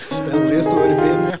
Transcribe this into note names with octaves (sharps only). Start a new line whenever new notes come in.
D#3 C#4
D#3 D#4
C3
G#4
D#3 G4
D#3 F4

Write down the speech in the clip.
Spille i storbyen, ja.